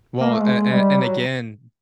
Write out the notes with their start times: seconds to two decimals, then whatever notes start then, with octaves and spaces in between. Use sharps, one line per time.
0.20 A#3
0.30 A3
0.40 G#3
0.71 G3
1.01 F#3